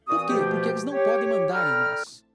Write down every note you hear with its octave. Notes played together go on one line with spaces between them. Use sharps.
A#2 E3 C4 F#4 D#6
B2 F3 A3 G4
G4 C#5
D4 A4 G5 A#5 B5 F6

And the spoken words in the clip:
Por quê? Porque eles não podem mandar em nós.